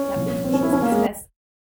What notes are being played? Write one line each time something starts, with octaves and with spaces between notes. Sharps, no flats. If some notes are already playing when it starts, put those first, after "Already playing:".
Already playing: C#4
C2 A#2 F3
C4
C#4
E4
E2 E3 C#4
A#3
G#3